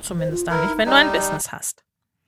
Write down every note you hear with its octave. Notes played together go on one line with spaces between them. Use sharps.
C5
F4
E4 A#4 B4
D#4
G3 D#4 D#5